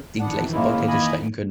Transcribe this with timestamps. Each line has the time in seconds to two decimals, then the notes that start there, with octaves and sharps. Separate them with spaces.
0.20 F2 D#3 E3 B3 D4 F#5
0.53 C#3 G#3 A#3 E4
0.88 D#5 G#5 B5